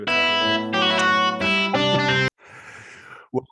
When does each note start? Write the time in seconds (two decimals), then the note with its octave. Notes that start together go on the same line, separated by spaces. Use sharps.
0.07 B3 E4
0.41 A2
0.74 F#3 G4
0.82 F#4
0.91 E4
0.98 F#4
1.07 F#3
1.41 G3 E4
1.74 C3 D4
1.99 D4
2.08 C3 C4